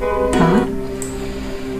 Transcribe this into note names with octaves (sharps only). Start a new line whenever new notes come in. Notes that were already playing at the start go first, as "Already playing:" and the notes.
Already playing: G#3 B3 B4
B3 F#4 A#4